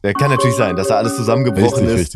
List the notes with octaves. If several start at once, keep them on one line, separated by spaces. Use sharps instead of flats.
C#4 C#6
C6
G4 C#5 C#6
C#4 D#6
G4 C#5
C#4 D#6
G4 C#5
C#4
G4 C#5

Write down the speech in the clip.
Der kann natürlich sein, dass da alles zusammengebrochen richtig, ist.